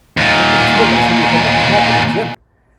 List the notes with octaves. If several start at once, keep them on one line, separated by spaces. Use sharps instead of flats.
D#2 A#2